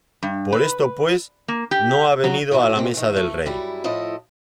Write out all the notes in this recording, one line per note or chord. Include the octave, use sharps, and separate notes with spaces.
G2
B4
A#3
G4
F#3
G#2 B2 E3 E4 F#5
C3 G#3 C4
D#3 E3
A3
F#2 G3 E4
A2 F3 E4 A4 D#5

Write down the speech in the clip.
Por esto, pues, no ha venido a la mesa del rey.